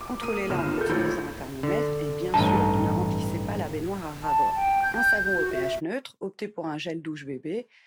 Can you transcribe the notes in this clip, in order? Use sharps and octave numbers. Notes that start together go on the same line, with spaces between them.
D6
A#3 D#6 D#7
G1 C#2 F6 E7
A4 G6
A#1 A2 F3
D3
A1 G2 D#4 A5
A5
G5
G6
F#4
E5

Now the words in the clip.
Contrôlez-la en utilisant un thermomètre et bien sûr, ne remplissez pas la baignoire à ras-bord. Un savon au pH neutre, optez pour un gel douche bébé